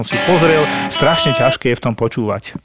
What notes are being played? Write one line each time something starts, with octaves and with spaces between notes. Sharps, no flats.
G3 C#4
E4